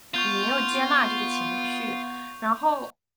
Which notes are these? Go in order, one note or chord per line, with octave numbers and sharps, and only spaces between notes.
B3 F4 C#6 G6 F7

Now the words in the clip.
你没有接纳这个情绪。然后